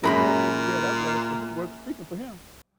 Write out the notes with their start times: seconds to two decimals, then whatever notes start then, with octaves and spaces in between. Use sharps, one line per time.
0.04 F#2 A#2 G#3 A#4 B5 C6